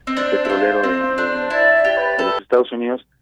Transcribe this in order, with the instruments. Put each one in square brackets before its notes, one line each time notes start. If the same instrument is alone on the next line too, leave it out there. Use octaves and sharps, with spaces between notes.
[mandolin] C4
[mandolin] D4 [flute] C5
[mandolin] E4
F4
C4
D4
[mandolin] E4 [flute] D5
[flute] D5
[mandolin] G4
[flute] B4
[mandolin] A4 [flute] B4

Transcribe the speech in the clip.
y petrolero de, de los Estados Unidos